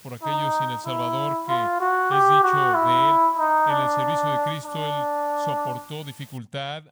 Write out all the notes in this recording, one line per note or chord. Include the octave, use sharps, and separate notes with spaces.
D#4
E4
F4
F#4
G4
F#4
E4
D#4
D4
D4